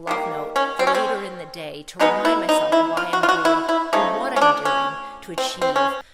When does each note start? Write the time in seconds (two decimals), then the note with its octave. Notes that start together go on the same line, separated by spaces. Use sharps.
0.07 D#3 G3 A#3
0.56 C#4
0.79 C4
0.87 C#4
0.94 C4
1.99 B2 G#3 B3 D#4
2.25 E4
2.49 D#4
2.72 E4
2.97 F4
3.13 F#4
3.23 F4
3.29 F#4
3.45 E4
3.69 E4
3.93 C#3 F3 A3 D#4
4.36 C#4
4.41 D4
4.65 C#4
5.38 C4
5.62 C4
5.76 C#4